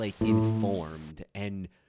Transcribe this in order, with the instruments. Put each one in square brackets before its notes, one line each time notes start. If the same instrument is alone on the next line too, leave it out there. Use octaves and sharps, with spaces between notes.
[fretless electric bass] A2